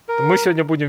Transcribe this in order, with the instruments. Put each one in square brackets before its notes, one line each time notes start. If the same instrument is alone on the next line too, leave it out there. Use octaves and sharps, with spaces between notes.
[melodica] A#4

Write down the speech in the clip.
Мы сегодня будем